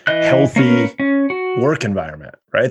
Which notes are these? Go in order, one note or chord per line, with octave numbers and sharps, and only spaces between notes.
E3 D#5 F#6
A#3 C#4 A#4 B4
C#4
F#4